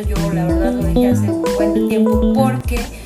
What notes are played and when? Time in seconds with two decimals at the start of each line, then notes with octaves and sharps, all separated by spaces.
0.17 E3
0.33 E3
0.49 E4
0.64 B3
0.80 E3
0.96 B3
1.12 G#2
1.28 E4
1.44 B4
1.60 E4
1.76 A3
1.91 A3
2.06 B4
2.22 A3
2.39 B2